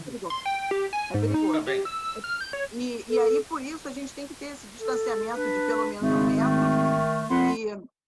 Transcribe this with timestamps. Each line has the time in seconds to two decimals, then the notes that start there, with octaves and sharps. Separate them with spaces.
0.30 C6
0.46 G5
0.71 G4
0.93 G#5
1.14 G#2
1.34 D#4
1.67 G4
1.85 E6
2.24 F6
2.41 G6
2.53 C#5
3.10 A4
4.79 A4
5.34 D4 B4
6.02 G#1 C#3 G#3 A3
6.36 D#3 A3
7.30 F2 F#5 B5 C6